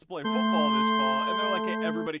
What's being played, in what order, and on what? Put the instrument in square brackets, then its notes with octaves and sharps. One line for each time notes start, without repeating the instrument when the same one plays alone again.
[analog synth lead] A3 [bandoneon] C6 G6